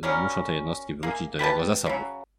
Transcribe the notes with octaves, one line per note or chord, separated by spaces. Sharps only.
F#3 G3 C#4 A#4
A#3 G#4
G4 B4 G5 A5
C#3 F#3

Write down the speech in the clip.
muszą te jednostki wrócić do jego zasobów.